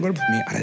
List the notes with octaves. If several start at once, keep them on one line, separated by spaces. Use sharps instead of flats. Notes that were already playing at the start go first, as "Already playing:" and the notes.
G5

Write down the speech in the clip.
걸 분명히 알아야